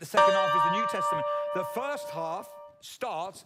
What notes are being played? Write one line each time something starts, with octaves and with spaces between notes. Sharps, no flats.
D5 A#5 D6 G6